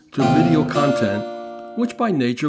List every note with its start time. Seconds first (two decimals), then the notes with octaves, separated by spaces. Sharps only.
0.20 A1 D#2 C3 B3 F4 G5
0.75 A#3 D4 F4